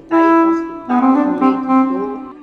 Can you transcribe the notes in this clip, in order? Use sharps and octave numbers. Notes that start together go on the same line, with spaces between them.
E4
B3
C4
D4
C4
C4